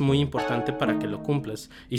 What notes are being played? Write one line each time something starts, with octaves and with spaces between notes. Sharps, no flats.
D#2
D#4 A4 C#5 F#5 G#5
D#3 A3 D#4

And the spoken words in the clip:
muy importante para que lo cumplas. Y